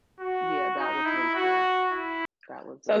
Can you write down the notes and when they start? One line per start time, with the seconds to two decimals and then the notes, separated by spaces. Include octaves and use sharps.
0.20 F#4
0.77 D#4
1.05 E4
1.35 F#4
1.92 E4